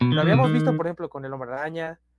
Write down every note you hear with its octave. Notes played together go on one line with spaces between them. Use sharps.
B2
D#3
E3
C3
D#3